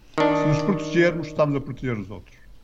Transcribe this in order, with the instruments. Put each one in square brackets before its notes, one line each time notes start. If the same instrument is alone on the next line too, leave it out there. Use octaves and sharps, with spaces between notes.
[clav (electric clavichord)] D#3 D4